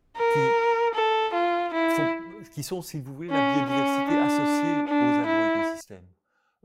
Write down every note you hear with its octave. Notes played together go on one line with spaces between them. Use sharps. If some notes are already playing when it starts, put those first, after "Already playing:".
A#4
A4
F4
E4
C#4
C#4
D4
D4
E4